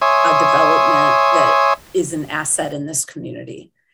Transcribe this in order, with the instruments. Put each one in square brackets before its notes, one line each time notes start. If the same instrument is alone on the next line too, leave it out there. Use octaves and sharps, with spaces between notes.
[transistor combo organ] C#5 E5 G#5 C6 D#6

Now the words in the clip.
a development that is an asset in this community?